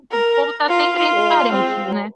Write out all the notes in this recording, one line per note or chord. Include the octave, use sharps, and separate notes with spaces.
A#4
F4
F4
C4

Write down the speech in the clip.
O povo está sempre entre é, parênteses, o, né?